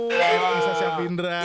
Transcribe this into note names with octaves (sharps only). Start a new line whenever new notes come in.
C5
F5
A4
F#5
A#4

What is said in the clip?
at Nisa Syafindra.